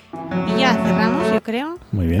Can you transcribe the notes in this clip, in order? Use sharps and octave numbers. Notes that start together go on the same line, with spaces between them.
E3
F#3
A3
F#3
F#3
A3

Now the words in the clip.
Y ya cerramos, yo creo, Muy bien.